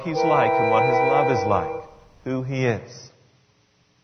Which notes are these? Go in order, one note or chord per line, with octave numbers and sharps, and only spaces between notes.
E4 A#4 B4 G5